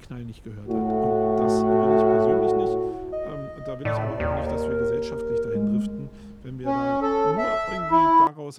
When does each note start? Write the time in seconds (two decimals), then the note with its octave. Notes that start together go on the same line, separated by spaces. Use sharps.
0.69 A2 F#4
3.12 D#5
3.85 A2 D5
4.20 D#2
4.46 A#4
5.55 G#3
6.66 C#4
7.02 A4
7.38 E5
7.91 E4